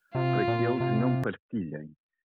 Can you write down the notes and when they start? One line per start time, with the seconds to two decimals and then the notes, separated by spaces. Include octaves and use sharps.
0.14 C3 F4
0.48 A#2
0.80 C3 F4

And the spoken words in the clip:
para que eles não partilhem